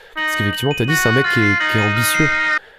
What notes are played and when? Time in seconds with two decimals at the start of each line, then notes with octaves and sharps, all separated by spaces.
0.17 D#4 F#7
0.35 F#7
0.53 F#7
0.71 D#7
0.89 F#4 F#7
1.07 F#7
1.24 F4 F6
1.42 C7
1.60 D#4 F#7
1.78 D#7
1.96 F6
2.14 C7
2.32 F6